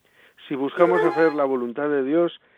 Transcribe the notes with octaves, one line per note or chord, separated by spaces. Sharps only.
F#4
A#4
A4
F4
G#5